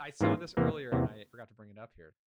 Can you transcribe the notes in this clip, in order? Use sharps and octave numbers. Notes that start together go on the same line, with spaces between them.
G#2 E3 A#3 C#4 F4
E2 C3 E3 A#3
E2 C3 E3 A#3